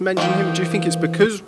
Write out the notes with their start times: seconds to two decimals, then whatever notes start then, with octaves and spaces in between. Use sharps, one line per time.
0.17 E3 F3 A#3 D#4 G4
0.47 E3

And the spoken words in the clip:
mentioned him. Do you think it's because